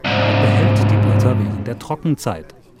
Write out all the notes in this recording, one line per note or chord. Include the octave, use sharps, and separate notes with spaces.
C2 G#2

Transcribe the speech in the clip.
und behält die Blätter während der Trockenzeit.